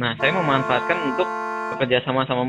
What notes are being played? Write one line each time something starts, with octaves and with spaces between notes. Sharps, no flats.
A3 F4